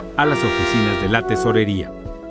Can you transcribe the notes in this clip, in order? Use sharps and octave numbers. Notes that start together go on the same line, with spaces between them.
F4 G4 A#4
F#4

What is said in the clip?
a las oficinas de la tesorería.